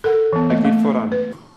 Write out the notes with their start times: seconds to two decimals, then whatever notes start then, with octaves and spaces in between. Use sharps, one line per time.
0.04 A4 A#4 F#5
0.33 E3 B3
0.50 A3 A#3 D#5
0.65 A3
1.12 B4